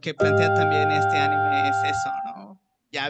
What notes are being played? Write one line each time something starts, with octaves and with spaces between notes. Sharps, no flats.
G#2 G4 D#5 F5 G5